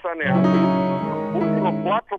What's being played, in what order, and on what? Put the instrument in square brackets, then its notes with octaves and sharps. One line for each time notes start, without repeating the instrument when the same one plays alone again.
[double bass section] C#3 F#3 C#4
[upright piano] E4
D#4
E4
D#4
[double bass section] D#3 G#3 C#4
[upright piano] E4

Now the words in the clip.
sanearse. Los últimos cuatro